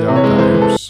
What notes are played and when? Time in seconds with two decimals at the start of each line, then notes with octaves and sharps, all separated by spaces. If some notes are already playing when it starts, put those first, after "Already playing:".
Already playing: E3
0.08 C3
0.16 C#5
0.24 G#3
0.38 E3 C5
0.54 E3
0.61 A4